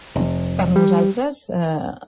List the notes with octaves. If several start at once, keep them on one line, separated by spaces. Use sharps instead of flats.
F1
G3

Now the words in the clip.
per nosaltres, eh,